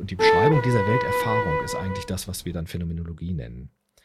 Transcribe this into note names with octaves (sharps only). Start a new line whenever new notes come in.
A4
B4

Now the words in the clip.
Und die Beschreibung dieser Welterfahrung ist eigentlich das, was wir dann Phänomenologie nennen